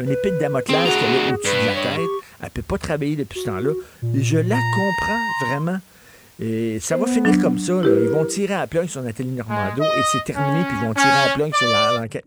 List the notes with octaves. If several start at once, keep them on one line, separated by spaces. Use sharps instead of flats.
B4
C4 G#4
D2 F#4 A#5
G2 B4
C#5
G4 C#6
F#4
A#2
A#5
C6
B3 C5
F#3 D4
E4 G4 A#4 B4
G#3
D#5
C#4
C#4
D5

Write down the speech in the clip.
un épée de Damoclès qu'elle a au-dessus de la tête. Elle peut pas travailler depuis ce temps-là. Je la comprends vraiment. Et ça va finir comme ça. Là. Ils vont tirer à plug sur Nathalie Normando et c'est terminé. Puis ils vont tirer à plug sur l'enquête